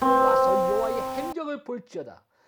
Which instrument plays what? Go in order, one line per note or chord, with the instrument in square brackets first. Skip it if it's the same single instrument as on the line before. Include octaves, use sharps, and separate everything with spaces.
[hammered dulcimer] C4